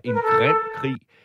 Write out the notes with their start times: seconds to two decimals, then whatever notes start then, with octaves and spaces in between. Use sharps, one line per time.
0.06 B4
0.14 A#4
0.22 A4